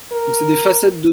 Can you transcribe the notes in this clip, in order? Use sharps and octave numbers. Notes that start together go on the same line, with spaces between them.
A#4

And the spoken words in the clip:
Donc c'est des facettes de